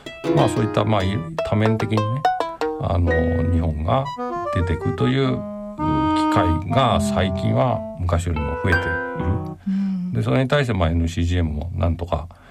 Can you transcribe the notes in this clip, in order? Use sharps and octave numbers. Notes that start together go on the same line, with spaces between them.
E5
C#3 E3 F4
D#4 G5 G#5
G#4
D5 B5
E5
A3
G3
C5
F#5
E4
D#3
B3 A#6
B5
B3
F4
D5
A#4
G4
G#4
G#3
D#4
A#3
C3
A3
A4 B4
C4 F4 A#4 G6
D#3 F#3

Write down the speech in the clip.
まあそういったまあ多面的にねあの日本が出てくという 機会が最近は昔よりも増えている、うん、でそれに対してまあ NCGM もなんとか